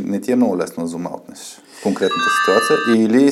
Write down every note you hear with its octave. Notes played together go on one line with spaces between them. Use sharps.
G#6
D6
G6
D#6
A6